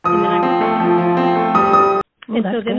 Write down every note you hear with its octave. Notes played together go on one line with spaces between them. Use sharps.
F3 D#6
F3
C4
A3
F3
F3
C4
A3
G3 D#6
G3 D#6